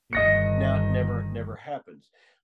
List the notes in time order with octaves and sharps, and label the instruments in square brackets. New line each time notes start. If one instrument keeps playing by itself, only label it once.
[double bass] G1 D#3 [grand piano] D#5 A#6 C#7